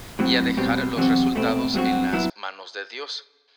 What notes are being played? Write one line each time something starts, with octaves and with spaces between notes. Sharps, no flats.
A2 F#3 C4
B2 G3 C4
E2 C3 F#3 C4 F#4
B2 A3 C4
G2 F#3 C4 F#4
F#3 B3 E4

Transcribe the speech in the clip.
y a dejar los resultados en las manos de Dios.